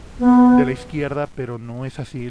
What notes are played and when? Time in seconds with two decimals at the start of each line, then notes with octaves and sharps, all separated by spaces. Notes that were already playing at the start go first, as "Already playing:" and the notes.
0.19 B3